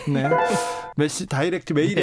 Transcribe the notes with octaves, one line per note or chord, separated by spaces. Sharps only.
F5
B4
A5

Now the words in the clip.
네. 메시 다이렉트 메일이 네.